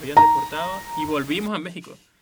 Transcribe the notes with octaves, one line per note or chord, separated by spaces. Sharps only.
A#5